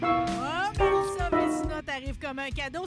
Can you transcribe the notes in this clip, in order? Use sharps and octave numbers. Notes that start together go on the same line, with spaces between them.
E4 F5 C#6 E6
G4 D5 G5 A#5 C#6
D#4 F4 F#4 D#5 E5 B5